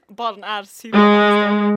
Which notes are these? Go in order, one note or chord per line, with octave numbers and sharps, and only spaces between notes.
G#3